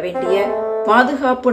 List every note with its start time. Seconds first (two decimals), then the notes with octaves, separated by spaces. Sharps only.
0.15 C4
0.26 A3
0.36 G#3
0.47 A3